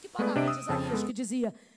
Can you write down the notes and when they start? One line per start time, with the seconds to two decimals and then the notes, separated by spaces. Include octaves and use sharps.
0.19 G#3 A3 B3 G#4 B4 D5
0.36 C3 D4 D#5 E5 D7
0.48 D#6 E6
0.69 F2 C#3 C4 F4 A5
0.93 G#3 B3 A4